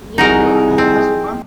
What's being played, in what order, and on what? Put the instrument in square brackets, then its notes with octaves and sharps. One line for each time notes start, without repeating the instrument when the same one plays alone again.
[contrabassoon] C2 [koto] D#4 F#4 A#4 [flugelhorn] G#4
[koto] C4